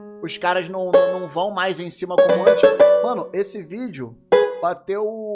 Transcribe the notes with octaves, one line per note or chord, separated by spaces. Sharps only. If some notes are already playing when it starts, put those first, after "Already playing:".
Already playing: G#3
A4 C#5
C#5
C#4 B4 D5
F#3
B4 D5
A4 C#5
B4 D5
G#4 B4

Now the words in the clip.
os caras não, não, não vão mais em cima como antes. Mano, esse vídeo bateu